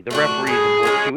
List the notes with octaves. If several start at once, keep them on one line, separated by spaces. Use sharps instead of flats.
A3 D4 F#4
A2 G#4
G#3 C#4 F4